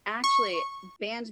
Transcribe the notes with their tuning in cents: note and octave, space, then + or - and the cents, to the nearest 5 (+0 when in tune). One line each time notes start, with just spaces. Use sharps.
C#6 -15